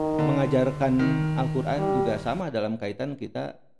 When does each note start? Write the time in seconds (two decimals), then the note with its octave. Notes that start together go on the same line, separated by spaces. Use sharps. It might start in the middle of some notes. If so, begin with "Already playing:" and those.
Already playing: D#3
0.19 D3
0.99 D#3
1.79 G3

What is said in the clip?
Mengajarkan Al-Qur'an juga sama dalam kaitan kita